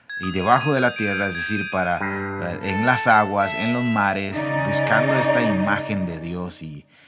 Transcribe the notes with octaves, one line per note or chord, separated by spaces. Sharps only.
G#6
D#6
D#7
D#7
G6
D7
D7
G#6
D#7
G2
A4
E5
C#3 D#4 D5